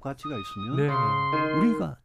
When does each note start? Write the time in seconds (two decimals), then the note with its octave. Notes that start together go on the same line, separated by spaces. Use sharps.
0.23 D#6
0.88 C#3 C6
1.33 D#3